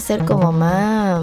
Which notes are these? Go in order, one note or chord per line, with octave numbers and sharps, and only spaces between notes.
E3
D3
E3